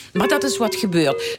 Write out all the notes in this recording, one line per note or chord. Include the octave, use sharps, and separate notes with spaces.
G#4
G4
F#4
A#4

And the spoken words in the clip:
maar dat is wat gebeurt.